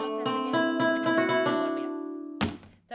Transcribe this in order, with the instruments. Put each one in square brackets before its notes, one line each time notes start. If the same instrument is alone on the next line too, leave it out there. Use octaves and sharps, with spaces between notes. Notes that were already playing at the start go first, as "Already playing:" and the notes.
Already playing: [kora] A3 D4
C4
E4
E4
E4
F#4
E4
D4